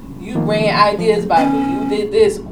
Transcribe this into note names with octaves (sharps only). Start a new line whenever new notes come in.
D#3 F3 A#3
F3
B3 C#4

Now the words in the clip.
you bring ideas by me. You did this.